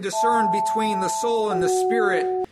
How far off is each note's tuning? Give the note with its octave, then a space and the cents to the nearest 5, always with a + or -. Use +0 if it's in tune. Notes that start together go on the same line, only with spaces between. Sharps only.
E5 +0 A5 +0
F#4 +0 F#5 +0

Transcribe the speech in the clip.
discern between the soul and the spirit,